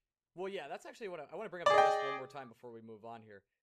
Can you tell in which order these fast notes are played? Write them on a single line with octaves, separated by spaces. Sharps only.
D5 G#4 D#5 G5